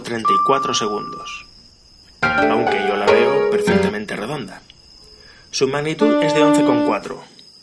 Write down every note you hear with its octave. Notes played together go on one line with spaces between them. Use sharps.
D6
D#2 G4 C5 F6 D7
A3 D4 G5
G4 G#4 F#5
G#3 B3 G#4 A#4 C#5 D7
F#2 G3 F5 G5
D4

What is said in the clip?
34 segundos aunque yo la veo perfectamente redonda. Su magnitud es de 11,4